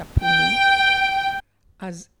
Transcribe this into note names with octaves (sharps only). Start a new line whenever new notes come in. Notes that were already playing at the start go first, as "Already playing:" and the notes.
G5